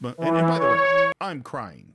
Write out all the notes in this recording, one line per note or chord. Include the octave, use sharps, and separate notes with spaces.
E3
C#5